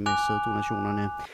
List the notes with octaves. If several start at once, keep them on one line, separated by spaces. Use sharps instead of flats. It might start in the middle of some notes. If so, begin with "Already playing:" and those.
G#5 D6 F#6 F7